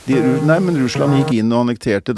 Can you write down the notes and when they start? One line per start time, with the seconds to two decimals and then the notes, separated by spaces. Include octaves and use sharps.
0.12 D#3
0.95 C#3
1.08 D#3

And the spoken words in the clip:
nei, men Russland gikk inn og annekterte.